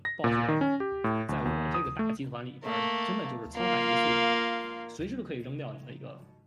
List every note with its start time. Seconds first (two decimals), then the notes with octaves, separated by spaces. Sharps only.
0.05 A#6
0.24 A#2
0.48 D#3
0.61 C#4
0.80 G4
1.04 A2
1.29 D2
1.46 D#2
1.74 D#6
1.99 A3
2.64 A3 A#3
3.56 A#3 F4